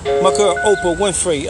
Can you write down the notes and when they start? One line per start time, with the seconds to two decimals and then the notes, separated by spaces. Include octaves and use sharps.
0.05 G#4 C#5 F5
0.56 F#6